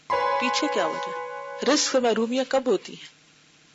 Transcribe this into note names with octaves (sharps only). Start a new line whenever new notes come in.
B4 C#5 G#5 B5 C6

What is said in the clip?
پیچھے کیا وجہ رسک محرومیاں کب ہوتی ہیں؟